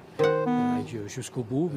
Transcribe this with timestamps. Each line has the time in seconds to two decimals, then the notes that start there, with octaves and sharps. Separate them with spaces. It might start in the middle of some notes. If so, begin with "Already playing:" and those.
0.19 D#3 C5 F#5
0.46 B3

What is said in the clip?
jusqu'au bout.